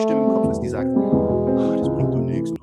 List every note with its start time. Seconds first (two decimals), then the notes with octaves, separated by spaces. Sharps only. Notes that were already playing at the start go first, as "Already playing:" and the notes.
Already playing: A3
0.09 C4
0.27 G3
0.44 E2
0.61 B2
0.78 C4
0.95 G3 G#3
1.12 E2
1.29 B2
1.47 C4
1.65 E3
1.82 C#2
1.99 C3
2.16 A3
2.33 E3